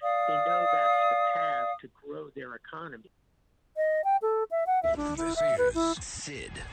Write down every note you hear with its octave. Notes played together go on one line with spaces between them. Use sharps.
D5 F5 D#6
D#5
G5
A4
E5
F#5
E5
D4
E4
E5
B4
E4